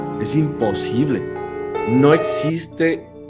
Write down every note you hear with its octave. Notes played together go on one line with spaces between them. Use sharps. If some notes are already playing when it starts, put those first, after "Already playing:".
Already playing: D3 F3 G#3 G#4
F#4
G#4
A4
D#5